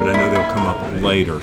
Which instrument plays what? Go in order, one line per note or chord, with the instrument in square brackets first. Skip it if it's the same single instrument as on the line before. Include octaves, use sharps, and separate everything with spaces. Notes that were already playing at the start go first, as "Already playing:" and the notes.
Already playing: [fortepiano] G3 A#3 [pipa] A#4
[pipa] E4
E4
A#4